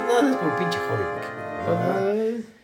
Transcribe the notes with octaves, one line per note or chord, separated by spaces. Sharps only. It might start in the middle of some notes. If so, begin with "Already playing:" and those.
Already playing: C4 F4 G#4 A4
C4 F4 G#4 D5
A3 D4 F4 D#5
D#5
F5
F#5